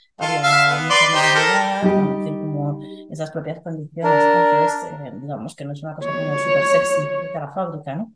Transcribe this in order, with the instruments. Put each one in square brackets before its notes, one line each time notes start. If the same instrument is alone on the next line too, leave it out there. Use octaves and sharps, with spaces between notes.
[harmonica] F4 A4
E5 F5
B3
B4 D5 C6
D#4 G4 C5
A4 A#4
[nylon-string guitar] G3 D#4 G4
[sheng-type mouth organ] D4 A#4
[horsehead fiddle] C#5